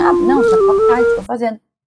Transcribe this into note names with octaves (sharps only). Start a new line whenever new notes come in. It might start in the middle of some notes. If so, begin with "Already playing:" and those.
Already playing: F4
A#4
A4
G4
A4
A#4